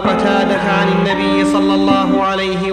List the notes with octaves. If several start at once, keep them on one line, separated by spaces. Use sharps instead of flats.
A3 B3 C4 G#4 A4
F3 A#4 B4 C#5 G#5
D4 A#5
C4 D4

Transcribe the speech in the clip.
قتادة عن النبي صلى الله عليه